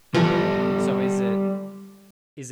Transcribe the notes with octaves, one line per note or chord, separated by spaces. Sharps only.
E3 F3 G3 A4